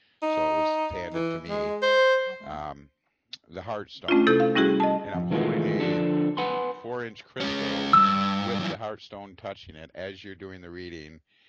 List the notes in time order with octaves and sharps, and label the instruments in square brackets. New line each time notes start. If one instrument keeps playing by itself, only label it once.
[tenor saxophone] D#4
E3
G#3
C5
[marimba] A3 C#4 D4 F4
C3 E4 A4 G6 A6
F5
G3 C#4 E4 F#4 G#4
D#5 A5
[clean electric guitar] F2
D#3 E3 G#3 A3 F4
D3 F3 D4 A4
B4 F#5 G#5 B5 C6
[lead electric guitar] G#3 C#4
[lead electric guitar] E2 G2 [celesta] E6
[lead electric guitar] F#2 E3